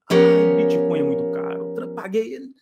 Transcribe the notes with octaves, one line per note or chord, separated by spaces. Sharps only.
F3 B3 C#4 G4 A#4 C#5